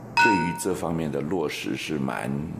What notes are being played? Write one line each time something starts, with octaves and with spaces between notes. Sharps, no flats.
A#5 F#6 E7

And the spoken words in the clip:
对于这方面的落实是蛮